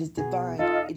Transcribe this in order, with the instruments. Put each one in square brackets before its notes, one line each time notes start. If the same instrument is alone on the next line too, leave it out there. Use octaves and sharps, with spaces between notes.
[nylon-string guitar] B2 G#4
[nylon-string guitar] D#4 [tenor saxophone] F4 [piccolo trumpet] A4 [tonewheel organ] D#5 F5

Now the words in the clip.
is divine. It